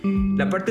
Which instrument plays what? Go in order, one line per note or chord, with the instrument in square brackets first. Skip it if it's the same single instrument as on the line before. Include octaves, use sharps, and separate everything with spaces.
[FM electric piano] G3